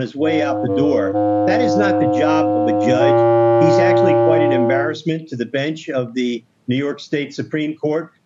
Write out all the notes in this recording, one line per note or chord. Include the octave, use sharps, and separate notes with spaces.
G#2
G2
G#2
A#2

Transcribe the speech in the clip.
his way out the door. That is not the job of a judge. He's actually quite an embarrassment to the bench of the New York State Supreme Court.